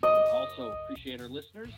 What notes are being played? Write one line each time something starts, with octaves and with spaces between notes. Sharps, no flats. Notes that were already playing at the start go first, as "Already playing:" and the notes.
D#5